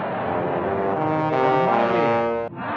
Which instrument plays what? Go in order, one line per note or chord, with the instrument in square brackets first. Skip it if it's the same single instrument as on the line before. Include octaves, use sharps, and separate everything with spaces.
[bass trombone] F2
G2
D#3
C3
A#2